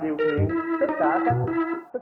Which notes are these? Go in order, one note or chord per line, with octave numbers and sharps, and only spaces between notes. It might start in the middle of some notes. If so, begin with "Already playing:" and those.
A#4
G2
E4
D#4
E4
B2
E4